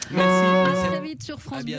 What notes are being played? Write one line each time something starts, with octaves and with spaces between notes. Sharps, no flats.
F#3 C#5